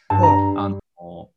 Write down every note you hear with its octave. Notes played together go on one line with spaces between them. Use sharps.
G2 A5
A#5